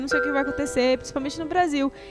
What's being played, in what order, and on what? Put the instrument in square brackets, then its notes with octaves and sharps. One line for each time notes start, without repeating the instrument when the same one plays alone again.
[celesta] B4 F6 G6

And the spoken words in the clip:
não sei o que vai acontecer, principalmente no Brasil.